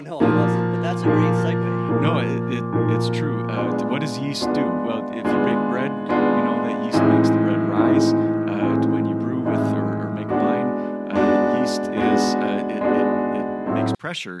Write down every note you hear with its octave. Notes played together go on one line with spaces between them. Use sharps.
A#2 F3 A#3
A#2 F3 A#3
A#2 F3 A#3
A#2 F3 A#3
G#3 B3 D4 F4
G#3 B3 D4 F4
G#3 B3 D4 F4
G#3 B3 D4 F4
A2 E3 G#3 C4 D#4
A2 E3 G#3 C4 D#4
A2 E3 G#3 C4 D#4
A2 E3 G#3 C4 D#4
G#3 B3 D4 F#4
G#3 B3 D4 F#4
G#3 B3 D4 F#4
G#3 B3 D4 F#4
A2 F#3 A3 C4